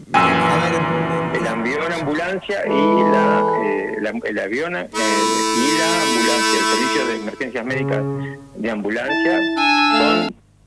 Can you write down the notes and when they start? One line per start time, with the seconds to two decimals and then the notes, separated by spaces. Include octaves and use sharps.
0.14 A#1 F#2 E3 G#5 E6
2.66 E3 G#3 A4
4.95 A3 E4
7.70 C#3
9.08 E4 A5
9.56 D4 G#5 E6
9.92 A3 F5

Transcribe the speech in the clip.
a ver, el avión ambulancia y la, el avión y la ambulancia, el servicio de emergencias médicas de ambulancia son